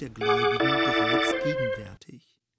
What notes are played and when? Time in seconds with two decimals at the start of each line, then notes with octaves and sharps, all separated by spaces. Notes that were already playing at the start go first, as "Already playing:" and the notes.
0.21 G#4 F#5 D6
0.60 E4 A4 D5 F#5 D6 A6
1.32 C5